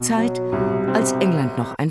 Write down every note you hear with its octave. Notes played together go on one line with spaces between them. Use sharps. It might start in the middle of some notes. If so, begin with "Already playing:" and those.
Already playing: B2
F#3
C2
C4